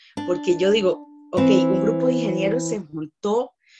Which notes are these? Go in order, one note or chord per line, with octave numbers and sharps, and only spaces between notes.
D4
E3 C4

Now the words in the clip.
porque yo digo, ok, un grupo de ingenieros se juntó